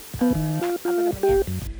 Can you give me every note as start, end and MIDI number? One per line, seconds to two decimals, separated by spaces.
0.21 0.33 59
0.35 0.60 51
0.61 0.76 65
0.85 1.11 65
1.23 1.42 67
1.47 1.59 42